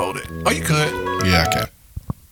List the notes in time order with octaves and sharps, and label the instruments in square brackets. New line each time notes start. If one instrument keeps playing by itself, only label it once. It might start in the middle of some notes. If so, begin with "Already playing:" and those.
Already playing: [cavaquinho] C#5
[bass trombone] E2
[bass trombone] F#2 [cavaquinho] B4
[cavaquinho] B4
C#5
E5
[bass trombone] A2 [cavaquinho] F#5
[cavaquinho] E5